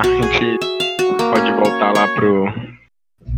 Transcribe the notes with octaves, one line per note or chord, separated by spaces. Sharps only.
F#4
G#4
E5
F5
F#4
A#3
C#4
C#5
C#5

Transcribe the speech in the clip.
a gente pode voltar lá pro.